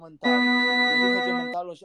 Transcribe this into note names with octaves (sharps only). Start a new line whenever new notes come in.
B3 B6